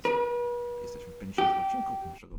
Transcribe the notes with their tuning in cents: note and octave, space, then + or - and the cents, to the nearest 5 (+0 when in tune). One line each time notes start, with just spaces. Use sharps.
B4 -40
G4 -15